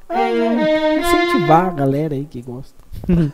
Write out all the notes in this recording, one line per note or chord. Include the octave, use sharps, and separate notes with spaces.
A#3
D#4
F4